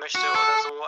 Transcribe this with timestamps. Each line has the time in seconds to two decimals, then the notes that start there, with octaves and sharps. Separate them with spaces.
0.15 F#4
0.35 A4